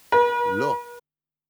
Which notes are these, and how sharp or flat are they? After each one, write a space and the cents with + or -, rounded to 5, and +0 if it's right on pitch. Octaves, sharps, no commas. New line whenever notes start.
B4 -45